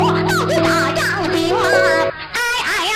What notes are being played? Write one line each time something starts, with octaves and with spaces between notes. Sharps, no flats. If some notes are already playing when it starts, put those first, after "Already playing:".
Already playing: G#2 E3 F#4
E4
F#4
B4
E5
C#5